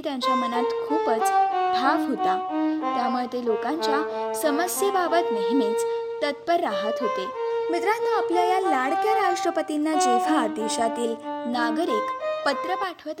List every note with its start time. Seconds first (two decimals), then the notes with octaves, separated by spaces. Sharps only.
0.23 C5
0.55 A#4
0.88 A4
1.20 G4
1.52 F#4
1.84 D#4
2.17 F#4
2.49 D#4
2.82 C4
3.46 A#3
3.79 A3
4.11 A3
4.44 A#3
4.76 C4
5.08 A#4
6.70 D5
7.02 C5
7.35 A#4
8.00 A#4
8.32 A4
8.64 G4
9.94 F#4
10.26 D#4
10.59 D4
11.23 D4
11.55 D#4
11.88 C5
12.21 D#5
12.52 C5